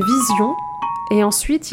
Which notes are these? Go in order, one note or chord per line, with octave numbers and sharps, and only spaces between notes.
E6
D#6
C#6
G#5 B5
A#5 C#6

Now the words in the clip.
vision et ensuite